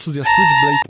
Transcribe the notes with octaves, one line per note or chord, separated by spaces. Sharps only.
A5 A#5